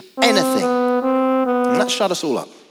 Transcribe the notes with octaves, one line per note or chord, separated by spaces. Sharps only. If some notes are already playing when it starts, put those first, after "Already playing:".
C4
B3
C4
B3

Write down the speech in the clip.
anything. And that shut us all up,